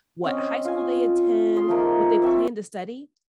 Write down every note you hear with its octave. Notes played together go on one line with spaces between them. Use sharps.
C4 C#4 D#5
F4 G#5
G#4 C6
F3 A3 A#3 D#4
C4 E5 A5 C#6